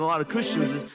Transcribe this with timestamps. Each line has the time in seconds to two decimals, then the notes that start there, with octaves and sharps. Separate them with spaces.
0.22 A3 C4 G4 B4 D5